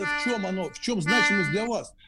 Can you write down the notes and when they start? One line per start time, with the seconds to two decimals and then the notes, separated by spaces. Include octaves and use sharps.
0.02 D4
1.08 D4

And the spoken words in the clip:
вас в чем оно? В чем значимость для вас?